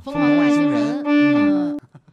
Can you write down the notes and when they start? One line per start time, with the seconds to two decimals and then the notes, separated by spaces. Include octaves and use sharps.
0.13 D4
1.06 D4